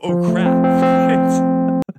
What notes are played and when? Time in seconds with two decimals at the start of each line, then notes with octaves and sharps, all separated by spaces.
0.09 F3
0.28 A3
0.46 C4
0.64 C4
0.82 C4